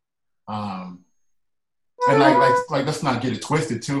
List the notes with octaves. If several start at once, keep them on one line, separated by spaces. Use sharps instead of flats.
B4
A4
D#4
B4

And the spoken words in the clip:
Um, and like like like let's not get it twisted too.